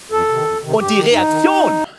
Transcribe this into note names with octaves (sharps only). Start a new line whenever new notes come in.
F2 A4
C3 D#3
F2
C3 D#3
G2 G4
D#3
G2 D#4
D#3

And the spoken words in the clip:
Und die Reaktion,